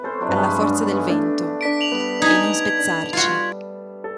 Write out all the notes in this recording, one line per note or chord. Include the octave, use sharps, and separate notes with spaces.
C#4 C5 C6
C3 F#3 D4 F#4
F#3 G#3 B3 C#4
G2 G#3 B3
G2 D#3 F#5
A4 G#5
B6 D7
F7 F#7
D#4 G#5 G#6 B6
F4 F#4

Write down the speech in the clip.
alla forza del vento e non spezzarci.